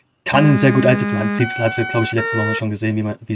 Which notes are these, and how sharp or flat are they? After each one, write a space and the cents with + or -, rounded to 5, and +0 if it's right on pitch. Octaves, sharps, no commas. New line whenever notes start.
G#3 -25
F#5 +35
A#4 -30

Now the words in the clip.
kann ihn sehr gut einsetzen. Man sieht es, hat ja, glaube ich, die letzten Wochen schon gesehen, wie, man, wie